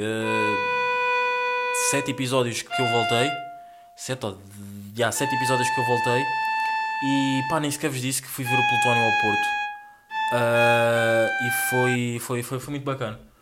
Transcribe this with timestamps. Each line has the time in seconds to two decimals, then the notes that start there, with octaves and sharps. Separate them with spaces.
0.24 B4
2.71 F5
5.18 A5
8.47 G#5
10.12 A5
10.53 G#5
10.93 G5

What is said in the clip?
Uh, sete episódios que eu voltei. Sete, ou, já, sete episódios que eu voltei. E pá, nem sequer vos disse que fui ver o Plutónio ao Porto. Uh, e foi, foi, foi, foi muito bacana.